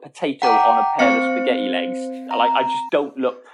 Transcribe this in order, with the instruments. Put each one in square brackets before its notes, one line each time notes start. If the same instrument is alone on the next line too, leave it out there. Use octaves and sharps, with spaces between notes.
[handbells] F#5 A#5 [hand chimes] G5 D6
[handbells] C4 F5 C#7 [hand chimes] C5
[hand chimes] A#5